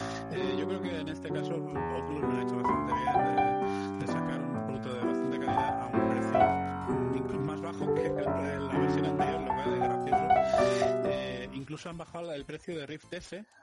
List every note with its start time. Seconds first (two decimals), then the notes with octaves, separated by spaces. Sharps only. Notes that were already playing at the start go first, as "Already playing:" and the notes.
Already playing: A1
0.35 F#3
0.40 G2
0.83 F#2
1.29 D3 F#3
1.75 E2
2.22 B2 G3 B3
2.64 B5
2.69 D2 C6
2.92 B5
3.07 F#5
3.14 C3 G3 D4 G5
3.37 G5
3.62 G2
4.08 E3 B3 D4
4.54 A2
5.01 G3 B3 E4
5.47 A1 G5
5.57 A5
5.68 G5
5.93 A2 F#3 C4 E4
6.35 E5
6.40 F#1 F#5
6.87 E2 B2 G3
7.33 G2
7.80 D3 G3
7.87 A4
7.97 B4
8.06 C5
8.16 D5
8.26 F#1 E5
8.72 F#2 D3 F#3
9.19 C2 F#5
9.50 A5
9.65 B2 F#3
9.81 G5
10.12 C2 F#5
10.30 F#5
10.36 E5
10.53 E5
10.58 B2 G3 D5
10.82 E5
11.05 C2 D5